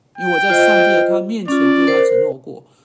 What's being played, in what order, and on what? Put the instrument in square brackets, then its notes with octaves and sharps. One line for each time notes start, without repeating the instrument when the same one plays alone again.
[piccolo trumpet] G5
[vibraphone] F4 C5 D#5
[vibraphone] C#4 F4 [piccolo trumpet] D5
[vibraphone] A#4 C5